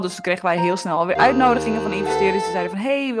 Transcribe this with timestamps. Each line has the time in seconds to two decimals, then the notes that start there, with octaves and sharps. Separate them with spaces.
0.10 F5
0.58 C5 A#5
1.15 D#2 G#4 F5
2.06 A4 B4 E5 F#5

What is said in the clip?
Dus toen kregen wij heel snel alweer uitnodigingen van investeerders die zeiden van, hey, we